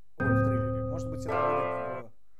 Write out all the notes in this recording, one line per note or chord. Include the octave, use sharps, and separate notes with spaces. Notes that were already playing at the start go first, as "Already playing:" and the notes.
C#2 F#2 A2 C4 D#6 G6
F3 G3 A4 D5 E5